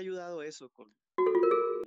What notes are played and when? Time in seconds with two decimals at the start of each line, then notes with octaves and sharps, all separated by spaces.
1.18 F#4
1.26 A4
1.35 F4
1.43 A#4
1.51 G#4